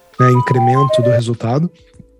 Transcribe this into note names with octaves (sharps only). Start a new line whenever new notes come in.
D#6
B5
G5
C6
D#5
D5